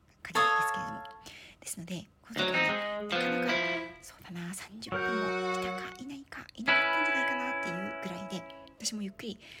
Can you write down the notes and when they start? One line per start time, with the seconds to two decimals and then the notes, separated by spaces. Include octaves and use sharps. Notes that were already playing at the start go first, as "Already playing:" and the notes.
0.35 A4 C#5 F5 D#6
2.36 D2 F#3
2.54 C4 D#4
2.69 G#3
3.12 F3 B3
3.49 F3 E4
4.92 F#3 F#4 A#4 F#5 G6
6.68 C#4 E4 B4